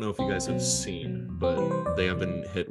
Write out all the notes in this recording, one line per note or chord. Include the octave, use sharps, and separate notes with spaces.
C2 C4
B2 F#3
C2
B2 F#3
E2
C4
C3 E3 G3 B4
C5
E2 D5
C3 E3 G3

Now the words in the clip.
know if you guys have seen, but they have been hit